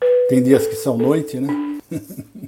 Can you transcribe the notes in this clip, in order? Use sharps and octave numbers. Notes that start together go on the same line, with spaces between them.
B4
A4
A4
D4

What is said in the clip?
Tem dias que são noite, né?